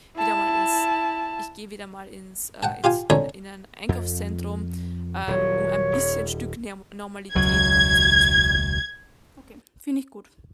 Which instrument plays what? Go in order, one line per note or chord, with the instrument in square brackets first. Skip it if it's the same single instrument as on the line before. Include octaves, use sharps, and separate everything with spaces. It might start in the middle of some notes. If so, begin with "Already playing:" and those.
[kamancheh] E4 A5
[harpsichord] F#5 G5 A5
F4 G4 F5 G#5
C2 D3 D4 C#5 G#5 A#5
[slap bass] F2
[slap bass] D#1 F#3 [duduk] C#5
[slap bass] D#1
[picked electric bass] E1 C#2 F#3 [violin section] G#6